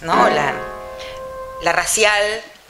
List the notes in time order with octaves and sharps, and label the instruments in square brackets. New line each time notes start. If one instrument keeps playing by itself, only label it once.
[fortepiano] G#3 A3 G#4 [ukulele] F#4 F#5 [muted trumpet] C5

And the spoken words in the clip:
¿no? La, la racial,